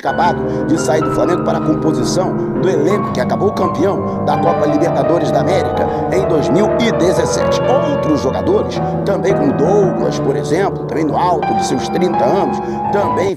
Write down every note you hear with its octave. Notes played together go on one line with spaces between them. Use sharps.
D2 F#6
C3
D#3
C3
C3 F6
D#3
E6
D#3
D#6
D2
D#3
C3
D#3
C#2
C#2
C#2
C3
D#3
G2 C#6
G#1
G2
G#1
G#1 C6
G3
G#1
G#1
D3 G5
D3 D5
D#5
D3 E5
F2
F2 D#5
D3
D#5
F#1
F#5
D3
D#2 G#5
D3
F#5
D#2 D#5
E5
F3
F3 E5
D#2
D#5
D#2
D5
D#2
F1 B4
F2
C#5
F1
D5
F2
F1
F1
F1
F2
B2
E2
E2
G3
E2 D#5
E2
E2
E2
D3
D3
F#3
D#2
F#3
D#2
D#2
F#3
F#3 G5
C#2
C#2
F#3
C#2 G#5
F#3
C#2
C#2
G#1 A5
G#1 B5